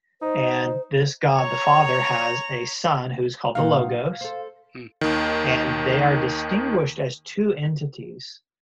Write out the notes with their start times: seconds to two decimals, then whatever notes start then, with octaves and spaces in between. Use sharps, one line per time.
0.22 D#4 C5
1.37 C#5 A#5
3.55 A#2 F#3 D#4 F5
4.21 A4 C5
5.01 D#2 D#3